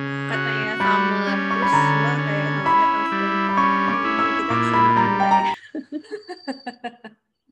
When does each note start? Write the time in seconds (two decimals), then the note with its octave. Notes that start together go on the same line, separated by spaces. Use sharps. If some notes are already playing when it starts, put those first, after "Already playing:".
Already playing: C#3
0.34 F#4
0.80 G3 B5
1.27 C#4
1.51 C#6
1.62 B5
1.73 D3 A#5
2.19 C#4
2.65 E4 B5
3.12 G3
3.49 B5
3.57 C#4 C#6
3.88 D6
4.05 E4
4.19 E6
4.50 A#2 D6
4.73 B5
4.96 G3 A#5
5.20 G5
5.31 A#5